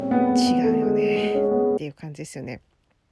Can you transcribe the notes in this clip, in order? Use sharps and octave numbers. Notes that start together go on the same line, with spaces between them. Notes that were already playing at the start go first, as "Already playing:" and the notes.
Already playing: A#2 G3 C4 C#4
B3
B3
B3
A3
G#3
G#3
C#4
B3